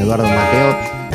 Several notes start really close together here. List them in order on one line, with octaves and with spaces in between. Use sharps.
G#4 D5 F5 D#4